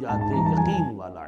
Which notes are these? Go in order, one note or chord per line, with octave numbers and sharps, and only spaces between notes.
G#2 A5
A5
E3 G3 A#5
A5
F2 G#5